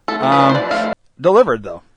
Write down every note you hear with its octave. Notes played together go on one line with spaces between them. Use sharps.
A3 A4
F3
B4
D4
C5
F3 D5
A3 F5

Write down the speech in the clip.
Um, delivered though.